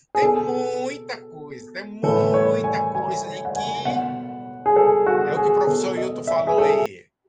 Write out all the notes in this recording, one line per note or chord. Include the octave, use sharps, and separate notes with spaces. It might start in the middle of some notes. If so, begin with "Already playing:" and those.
G#4
B2 A4
A2 E3 A4
C#5
G#5
G#5
F#5
G#5
B2 F#5
G#4
A4
F#4
G#4
B2 A4
D#5
E5
G#4
A4